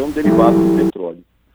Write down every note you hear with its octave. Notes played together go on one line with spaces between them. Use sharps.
E3 F#3 G3 A3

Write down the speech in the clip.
é um derivado do petróleo.